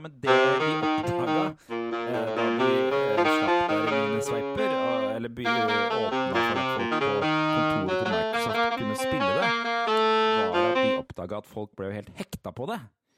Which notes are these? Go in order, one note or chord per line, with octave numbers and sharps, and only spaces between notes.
C3
D#3
D#3
F3
D#3
A#2
A#2
A2
A2
A#2
C3
C#3
F3
D#3
F3
D#3
D#3
C#3
C#3
C4
A#3
A#3
A3
C3
A#2
C3
A#2
D#3
C#3
D#3
F#3
F#3
A3
A#3
A3
A#3
A#3
C4
C4
C#4
A#3
A#3
A3
F3
C4